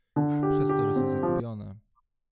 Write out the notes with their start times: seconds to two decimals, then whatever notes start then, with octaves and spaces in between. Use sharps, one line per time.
0.16 D3
0.43 G4
0.69 G4
0.96 C4
1.23 F3